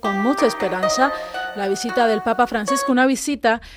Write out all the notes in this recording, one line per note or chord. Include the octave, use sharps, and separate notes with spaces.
G4
D#3
F#3
D#5
F3
F#5
F#4
C#5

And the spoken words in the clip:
con mucha esperanza la visita del Papa Francisco, una visita